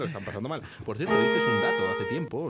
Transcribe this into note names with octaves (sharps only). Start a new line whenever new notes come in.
A3 G#4 A#4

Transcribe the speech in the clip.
lo están pasando mal. Por cierto, dices un dato hace tiempo,